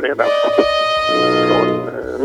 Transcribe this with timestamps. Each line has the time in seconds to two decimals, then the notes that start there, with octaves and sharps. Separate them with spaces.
0.21 D5 D#5
0.57 D#5
1.07 B1 F#2 F4